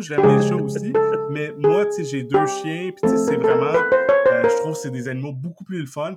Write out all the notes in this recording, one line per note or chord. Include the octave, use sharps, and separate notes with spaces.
G4
C#3 F3 G#3 G#4
A4
G#4
G4
F3 A3 C4 A4
A#4
A4
A#4
B4
C5
C#5
C5
A#4